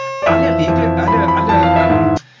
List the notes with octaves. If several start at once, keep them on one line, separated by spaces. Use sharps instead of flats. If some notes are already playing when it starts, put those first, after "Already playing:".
D5
F2 E3 E5
F2 E3
F2 E3 B5
B5
F2 E3 A5
F5
E5
G#2 E3